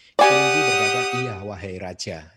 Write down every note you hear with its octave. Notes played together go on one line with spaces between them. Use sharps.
G4 D5 F#5 G#5 D#6